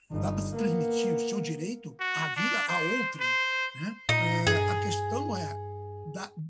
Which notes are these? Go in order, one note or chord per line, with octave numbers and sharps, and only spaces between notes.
G1 D#4
A#3 B3
F#4
D4
C5
C5
A#2 D#4
G2 G#4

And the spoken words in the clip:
Não dá para se transmitir o seu direito à vida a outrem. Né? Uh, a questão é da